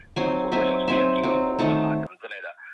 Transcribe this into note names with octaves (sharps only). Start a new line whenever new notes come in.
F#3 C4 D#4 G#5 C6
F#3 C4 D#4 E5 G#5
F#3 C4 D#4 E5 G#5
F#3 C4 D#4
D#3 A3 D#4 F#5 A5